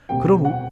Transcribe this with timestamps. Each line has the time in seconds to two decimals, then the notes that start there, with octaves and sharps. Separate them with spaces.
0.09 E1 D2 C3 F#3 C4 G5
0.45 F#5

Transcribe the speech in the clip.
그런